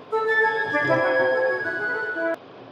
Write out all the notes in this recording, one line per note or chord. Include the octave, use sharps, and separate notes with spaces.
A4 E6
A4 A6
A4 G#6
D4
E4
F#4
F#4
A4
F#4
E4 F#6
G#4
B4
A4
E4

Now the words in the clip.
えっと、